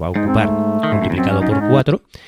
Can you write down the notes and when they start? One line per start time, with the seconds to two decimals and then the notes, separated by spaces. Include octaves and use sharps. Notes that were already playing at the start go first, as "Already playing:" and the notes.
0.16 G#2 D#4
0.27 C4
0.39 A3
0.83 D#3
0.92 G#2
1.02 F#2
1.10 E2
1.18 F#2 C4
1.30 C#4
1.40 F#2 D#4
1.51 G#2 C#4
1.61 D#4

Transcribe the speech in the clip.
va a ocupar multiplicado por 4